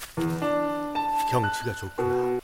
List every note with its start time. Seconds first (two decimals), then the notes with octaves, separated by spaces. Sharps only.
0.17 E2
0.42 D4
0.95 A5
1.44 F#6
1.99 B2